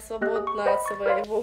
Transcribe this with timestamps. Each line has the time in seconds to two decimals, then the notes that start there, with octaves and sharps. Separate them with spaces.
0.21 A#3 G4 D#5 F#6
0.36 G#4
0.47 C#6
0.66 B4 C5 D5 D#5 F#5 B5
0.86 C#6 A6
1.06 A#4 B4 C#5 D5 F5 C6